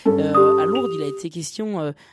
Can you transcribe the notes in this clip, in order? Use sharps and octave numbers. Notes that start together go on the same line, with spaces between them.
G2 C#4 A4
G4 D#6
F7